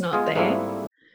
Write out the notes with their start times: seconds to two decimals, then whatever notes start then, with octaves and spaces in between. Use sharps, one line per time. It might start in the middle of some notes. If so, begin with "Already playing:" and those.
0.13 G#3 B3 F4 G#4
0.35 G#2 G3 A3 A#3 C4 E4